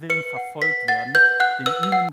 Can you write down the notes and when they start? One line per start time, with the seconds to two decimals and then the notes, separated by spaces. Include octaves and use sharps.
0.10 B4 C#7
0.36 F#5
0.62 B4 B6
0.88 F#5 A6
1.15 B4 G6
1.40 F#5 F#6
1.66 B4 E6
1.83 E6
1.92 F#5